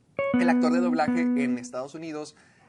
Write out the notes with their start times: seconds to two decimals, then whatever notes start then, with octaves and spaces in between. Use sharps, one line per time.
0.19 C#5
0.34 B3
1.08 B3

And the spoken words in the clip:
el actor de doblaje en Estados Unidos,